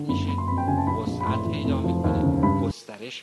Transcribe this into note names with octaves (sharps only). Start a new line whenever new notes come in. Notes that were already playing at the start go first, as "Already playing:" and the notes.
Already playing: D3
F#1 B5
F#1 B5
C6
F2 B5
G5
C#3 G#5
A5
A#1 B5
A#1
B5
A2 C6
E3
F1
F3
D#2
C#3
G2 B5